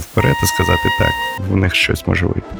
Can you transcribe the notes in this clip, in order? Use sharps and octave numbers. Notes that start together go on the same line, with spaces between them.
A#5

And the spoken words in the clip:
вперед і сказати, так, в них щось може вийти.